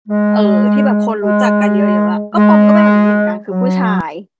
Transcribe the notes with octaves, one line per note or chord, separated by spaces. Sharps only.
G#3
G#3
G#3
F#3